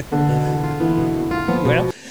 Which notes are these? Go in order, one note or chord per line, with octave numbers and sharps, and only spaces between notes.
D3 B3
B2
E2
F4
E3 B3
B2
E2
F4
F3 B3
B2